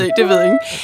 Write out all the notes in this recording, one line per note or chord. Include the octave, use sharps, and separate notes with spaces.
E5
F#4
E5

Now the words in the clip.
jeg, det ved jeg ikke.